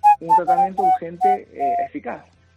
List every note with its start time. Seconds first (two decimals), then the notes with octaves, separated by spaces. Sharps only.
0.04 G#5
0.30 A5
0.47 F#5
0.56 G5
0.78 G5
0.82 F#5
1.21 F#5
1.60 F5